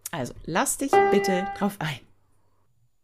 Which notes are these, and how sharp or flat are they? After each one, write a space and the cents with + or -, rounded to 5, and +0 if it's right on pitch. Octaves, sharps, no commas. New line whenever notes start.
G4 +20